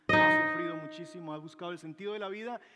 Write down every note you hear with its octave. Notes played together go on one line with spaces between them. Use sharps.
D#4 D#5